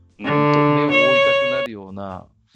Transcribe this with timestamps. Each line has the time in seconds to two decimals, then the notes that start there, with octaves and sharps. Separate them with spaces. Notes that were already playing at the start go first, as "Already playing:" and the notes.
0.25 D3
0.91 C#5